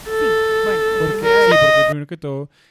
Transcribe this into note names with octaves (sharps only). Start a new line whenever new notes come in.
A4
A#4
D#5